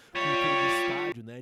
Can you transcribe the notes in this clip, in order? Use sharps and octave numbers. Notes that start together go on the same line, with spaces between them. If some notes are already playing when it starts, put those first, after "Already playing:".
G3 F4 C#5